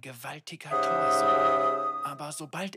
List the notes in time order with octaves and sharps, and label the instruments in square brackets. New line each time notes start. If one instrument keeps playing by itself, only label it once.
[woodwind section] G#2 C#3 G4 E5 F#5 D#6